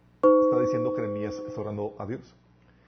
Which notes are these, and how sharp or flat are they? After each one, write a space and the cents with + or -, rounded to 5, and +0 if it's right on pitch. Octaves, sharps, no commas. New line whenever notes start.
D#4 +0 C5 -35 C#6 +20